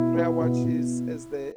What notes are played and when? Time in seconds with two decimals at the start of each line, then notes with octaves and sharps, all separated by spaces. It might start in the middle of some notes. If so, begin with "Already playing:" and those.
Already playing: B2 E4
0.16 B3
0.41 B2
0.64 B2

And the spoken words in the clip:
prayer watches as the